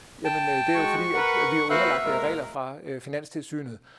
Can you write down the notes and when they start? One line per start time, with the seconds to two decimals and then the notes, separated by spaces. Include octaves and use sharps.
0.25 G5 A5
0.75 G#3 F#4 C#6
1.14 A#4 B4 F#5
1.70 A#3 C4 F#4 B4 E5 F5 F#6
2.04 A#2 G#3 A#4